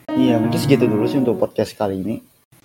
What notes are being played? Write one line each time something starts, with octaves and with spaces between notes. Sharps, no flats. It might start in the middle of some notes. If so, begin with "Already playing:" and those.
D#4
A#3
A#2
A#2
D#4
F#3
F#3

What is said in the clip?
Iya, mungkin segitu dulu sih untuk podcast kali ini.